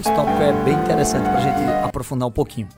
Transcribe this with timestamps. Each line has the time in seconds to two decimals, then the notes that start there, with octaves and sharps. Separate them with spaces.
0.06 A3 G#5
0.27 G2 G5
0.48 D3
0.70 F3 F#5
0.92 A3
1.13 G2
1.25 F#5
1.35 D3 F5
1.51 F#5
1.57 D3
1.68 D#5